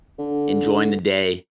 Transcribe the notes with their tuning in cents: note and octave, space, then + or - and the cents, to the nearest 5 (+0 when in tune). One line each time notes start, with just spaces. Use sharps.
D3 -15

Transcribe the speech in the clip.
enjoying the day.